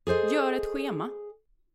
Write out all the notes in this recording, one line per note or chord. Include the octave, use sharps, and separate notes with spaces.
G#4 A4 C5 D#5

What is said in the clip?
Gör ett schema.